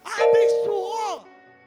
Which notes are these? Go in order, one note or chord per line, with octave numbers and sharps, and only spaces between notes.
A#4 C5 D5 D#5 F5 A5